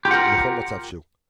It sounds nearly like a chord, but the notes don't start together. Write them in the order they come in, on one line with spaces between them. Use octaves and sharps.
G4 F4 F#5 A#4